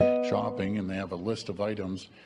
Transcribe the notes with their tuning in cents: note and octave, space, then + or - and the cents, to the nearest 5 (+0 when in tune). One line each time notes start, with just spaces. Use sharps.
B3 +0 D#5 +0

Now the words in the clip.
shopping, and they have a list of items.